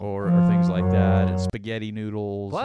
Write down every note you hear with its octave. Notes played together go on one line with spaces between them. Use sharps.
F3
F#2